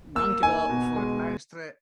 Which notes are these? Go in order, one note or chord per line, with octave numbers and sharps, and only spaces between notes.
A#3 E6
D#4 G#5
B2
G#3